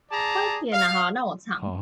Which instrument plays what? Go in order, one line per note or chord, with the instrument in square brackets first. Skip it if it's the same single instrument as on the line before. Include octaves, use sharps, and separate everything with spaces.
[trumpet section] G#4 D5 A5 A#5
F5